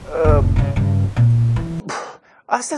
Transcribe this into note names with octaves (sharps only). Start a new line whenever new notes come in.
F1 A2
G2 C#3
G2 C#3
A#2
E3